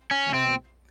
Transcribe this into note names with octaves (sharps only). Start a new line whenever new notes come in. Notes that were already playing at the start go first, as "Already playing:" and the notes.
C#4
C4